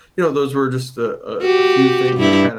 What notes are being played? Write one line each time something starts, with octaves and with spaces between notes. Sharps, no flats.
F#4 G4
G2 E4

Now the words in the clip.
you know, those were just a, a, a few things that kind